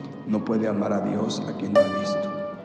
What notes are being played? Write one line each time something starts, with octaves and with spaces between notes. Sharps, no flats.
D5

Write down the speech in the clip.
no puede amar a Dios a quien no ha visto.